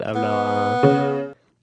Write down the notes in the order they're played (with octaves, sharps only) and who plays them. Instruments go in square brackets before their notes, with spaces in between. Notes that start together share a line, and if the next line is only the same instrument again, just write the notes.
[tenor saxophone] B3
[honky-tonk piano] C#3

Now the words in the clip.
Hablaba